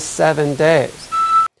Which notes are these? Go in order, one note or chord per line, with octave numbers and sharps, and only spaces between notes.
E6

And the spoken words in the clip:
seven days.